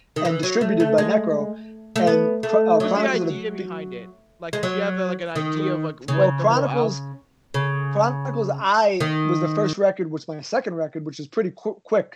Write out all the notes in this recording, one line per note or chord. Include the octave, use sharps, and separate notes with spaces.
D#3
E3
F#3
A3
A3
G#3
A3
B3
A3
F#3
G#3
F#3
D#3
C#3
C#3
D#3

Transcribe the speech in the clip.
and distributed by Necro. And uh, what was the Chronicles of idea the Be- behind it? Like, do you have a, like an idea of like what? well, Chronicles. Chronicles I was the first record, was my second record, which is pretty qu- quick.